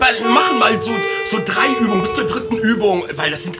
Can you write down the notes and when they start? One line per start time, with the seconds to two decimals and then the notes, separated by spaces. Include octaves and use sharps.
0.23 F#4
0.89 G4
1.55 F#4
1.88 F#4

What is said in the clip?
weil wir machen mal so, so drei Übungen bis zur dritten Übung, weil das sind